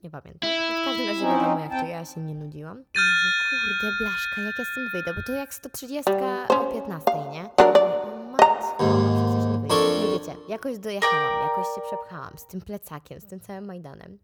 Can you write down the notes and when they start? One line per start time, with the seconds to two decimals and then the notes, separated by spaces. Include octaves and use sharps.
0.43 E4
1.19 C4 C#4 D#4
1.71 C4 G5 A5
2.95 F6 G6 A6 D#7
6.07 G3
6.50 C#4 C5
7.07 F5
7.58 F#3 D4 A#4
7.75 D5
8.39 D#5 A#5
8.79 D#2 G#2
9.70 F2 D4 A4 A#4 C#6
11.02 A#4 D5 G5